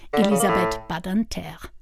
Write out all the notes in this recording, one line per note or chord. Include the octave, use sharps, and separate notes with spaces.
D3
G3
C#3
A#3
A2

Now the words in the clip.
Elisabeth Badinter.